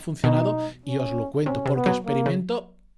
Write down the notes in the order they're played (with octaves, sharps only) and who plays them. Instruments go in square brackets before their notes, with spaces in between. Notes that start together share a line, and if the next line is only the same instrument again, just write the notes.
[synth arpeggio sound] B2 [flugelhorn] D#4
[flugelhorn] C#4
[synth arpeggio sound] C3 [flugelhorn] C#4
[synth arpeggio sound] C3
[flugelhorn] B3
[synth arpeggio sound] F#3
[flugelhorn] A#3
[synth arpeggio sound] C#3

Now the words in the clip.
funcionado y os lo cuento, porque experimento